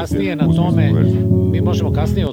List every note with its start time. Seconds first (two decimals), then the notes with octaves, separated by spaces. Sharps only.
0.11 D4
0.41 E3
0.71 A2
1.01 F#2
1.30 F#2
1.61 G#3
1.90 E1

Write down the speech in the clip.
kasnije na tome, konverzije. mi možemo kasnije o